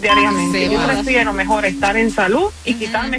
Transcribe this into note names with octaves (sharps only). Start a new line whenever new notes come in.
C#4 C6 G#6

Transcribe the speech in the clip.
diariamente. Yo prefiero mejor estar en salud y quitarme